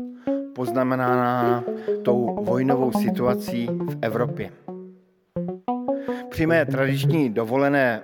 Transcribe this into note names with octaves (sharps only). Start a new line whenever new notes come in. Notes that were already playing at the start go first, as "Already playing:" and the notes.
Already playing: B3
C#4
F4
F#4
F4
F#4
A3
G#3
G#3
F#3
G#3
F#3
B3
A3
G#3
F#3
G#3
F#3
F3
F3
D3
C#3
D3
F3
F#3
F3
F#3
B3
C#4
B3
B2
C#3
C#3
D3
C#3